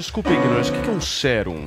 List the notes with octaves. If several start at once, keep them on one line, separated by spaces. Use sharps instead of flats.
D3 F3 B3 C#4 D#4